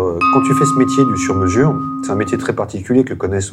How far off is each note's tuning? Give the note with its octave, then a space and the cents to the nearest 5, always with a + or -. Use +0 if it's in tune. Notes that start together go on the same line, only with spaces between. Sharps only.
C4 +35 D#6 +0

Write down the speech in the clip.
euh, Quand tu fais ce métier du sur-mesure, c'est un métier très particulier que connaissent